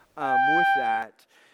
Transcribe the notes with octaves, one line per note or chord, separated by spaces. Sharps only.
G5